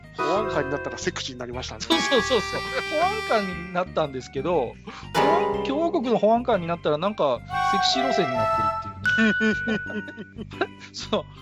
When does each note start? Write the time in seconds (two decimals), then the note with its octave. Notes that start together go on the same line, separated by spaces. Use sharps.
0.19 E4 F#4 B4 D#6
0.43 C5
1.92 G4 G#5 C#6
5.15 G3 G#3 C#4 F4 A#4 B4
7.51 F#5 G5 C#6
7.94 G4 E5 F5
8.35 A5 E6
9.06 F#6